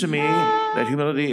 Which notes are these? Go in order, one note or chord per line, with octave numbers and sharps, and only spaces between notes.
A4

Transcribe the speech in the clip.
to me that humility